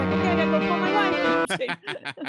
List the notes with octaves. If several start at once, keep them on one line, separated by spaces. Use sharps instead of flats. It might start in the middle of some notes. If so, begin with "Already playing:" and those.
Already playing: F#2 D#3
G3
G3
G3
E3 D4
F3 D4
E3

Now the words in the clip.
like, "Okay, I gotta go call my wife." No, I'm saying,